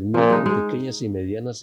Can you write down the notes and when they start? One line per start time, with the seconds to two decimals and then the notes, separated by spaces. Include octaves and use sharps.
0.14 A#2 F3
0.30 G#3 D#4
0.46 G#3